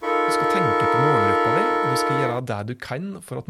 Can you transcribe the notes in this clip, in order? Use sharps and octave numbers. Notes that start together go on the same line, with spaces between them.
D#4 F4 A4 A#4 B5 C#6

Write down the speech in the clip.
du skal tenke på målgruppa di, og du skal gjøre det du kan for at